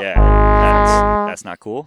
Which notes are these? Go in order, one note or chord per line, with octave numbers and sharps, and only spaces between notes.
G#1 G#3